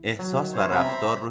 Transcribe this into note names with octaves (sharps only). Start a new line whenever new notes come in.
F#3
D#3
C5 C#5
C3 C#4 E5 A#5 B5
C5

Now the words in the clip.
احساس و رفتار رو